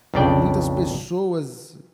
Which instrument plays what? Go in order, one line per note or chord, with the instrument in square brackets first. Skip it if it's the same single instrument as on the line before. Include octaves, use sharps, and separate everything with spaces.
[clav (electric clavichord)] B1 F2 C#3 D4 D5 G5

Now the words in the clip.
Muitas pessoas,